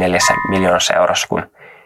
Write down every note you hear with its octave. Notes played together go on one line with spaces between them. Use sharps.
B5 C6 D#6 A6 A#6 C7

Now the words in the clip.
miljoonassa eurossa, kun